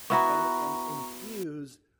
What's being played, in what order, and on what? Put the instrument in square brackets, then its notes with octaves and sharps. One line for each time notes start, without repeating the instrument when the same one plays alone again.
[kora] B3 E4 F#4 [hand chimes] A#5 C#6